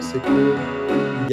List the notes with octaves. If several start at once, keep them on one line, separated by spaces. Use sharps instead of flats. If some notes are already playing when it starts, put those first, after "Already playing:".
Already playing: E2
C#3 G#3 C#4 F#4
E2
C#3 G#3 C#4 F#4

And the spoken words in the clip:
c'est que il y